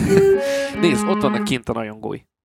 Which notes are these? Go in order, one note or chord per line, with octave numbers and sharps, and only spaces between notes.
G4
C#4
G#3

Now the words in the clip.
Nézd, ott vannak kint a rajongói.